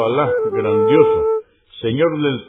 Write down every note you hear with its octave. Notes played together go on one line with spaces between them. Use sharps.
B4
A4
G4
A4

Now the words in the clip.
a Alá grandioso, Señor del